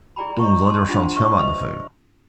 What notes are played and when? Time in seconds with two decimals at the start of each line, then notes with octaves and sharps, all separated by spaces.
0.16 E4 G#4 D5 G5 A#5 B5
0.39 C#5 D#5 A#5 C#6
0.67 A5 C6
0.89 D4 F4 G#4 C5 F#5
1.16 D5 E5 C#6
1.39 B4 C5 D#5 E5